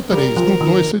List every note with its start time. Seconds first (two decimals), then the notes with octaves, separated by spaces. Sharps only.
0.12 G3 A#4
0.36 F3
0.61 D#3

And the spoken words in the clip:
três, no dois você